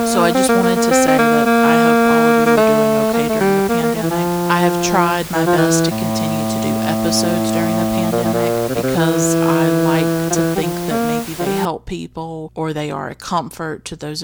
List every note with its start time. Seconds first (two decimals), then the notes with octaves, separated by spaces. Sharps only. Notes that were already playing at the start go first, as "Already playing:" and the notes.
Already playing: A#3
0.34 C4
0.49 A#3
0.63 A#3
0.76 A#3
0.91 C4
1.08 C4
1.19 A#3
1.46 A#3
2.46 A#3
2.57 A3
3.13 A#3
3.29 A3
3.41 G3
3.69 A#3
3.83 A#3
3.96 A3
4.03 E3
4.11 F3
5.34 E3
5.47 F3
5.58 E3
5.91 A2
8.12 A#2
8.24 A2
8.33 A#2
8.68 C3
8.75 A#2
8.83 C3
8.97 E3
10.31 F3
10.35 E3
10.56 G3
10.62 F3
10.91 A#3
11.39 F3
11.46 G3